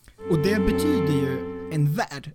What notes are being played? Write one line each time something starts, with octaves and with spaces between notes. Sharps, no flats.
F#2 C4 A4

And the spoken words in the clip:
Och det betyder ju en värld.